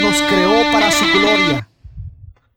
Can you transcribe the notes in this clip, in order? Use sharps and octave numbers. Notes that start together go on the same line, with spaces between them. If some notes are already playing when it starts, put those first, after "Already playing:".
Already playing: D4
E4
D4
E4
D4
D4